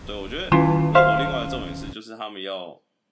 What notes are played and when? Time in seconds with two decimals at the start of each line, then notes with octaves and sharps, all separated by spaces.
0.52 D#3 E3 C#4 F4
0.95 C5 E5 F5